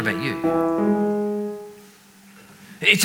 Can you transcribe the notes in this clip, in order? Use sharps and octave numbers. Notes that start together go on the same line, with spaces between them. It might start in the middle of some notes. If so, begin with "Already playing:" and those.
Already playing: E3
E3
G#3